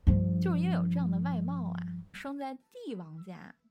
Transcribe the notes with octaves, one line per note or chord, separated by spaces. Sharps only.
G2 F3